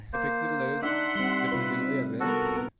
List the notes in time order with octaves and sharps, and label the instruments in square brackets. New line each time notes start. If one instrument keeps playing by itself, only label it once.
[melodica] A#3 C5
[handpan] D4 D#4 [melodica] E5 [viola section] F#5 C6
[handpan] G3 C4
C3 F4 B4
[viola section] B3 A#4 [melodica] F#4 A4